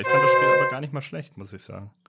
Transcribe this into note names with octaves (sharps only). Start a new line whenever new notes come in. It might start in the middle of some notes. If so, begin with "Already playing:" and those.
B2 C5